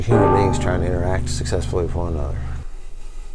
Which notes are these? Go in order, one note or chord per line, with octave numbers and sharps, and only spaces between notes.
D2 B2 D4 G4 G#4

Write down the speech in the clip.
human beings trying to interact successfully with one another